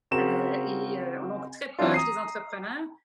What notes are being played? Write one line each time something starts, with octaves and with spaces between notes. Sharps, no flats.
C#3 C4 F#4 A#4 E7
E3 F#3 C4 D4 F4
A#5 D#6 C7